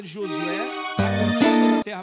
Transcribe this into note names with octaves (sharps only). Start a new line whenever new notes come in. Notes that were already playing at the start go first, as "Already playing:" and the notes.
D#4 G4 D#6
F#5 C#6
G2 A#3 D#5 A6
D4 E4 A4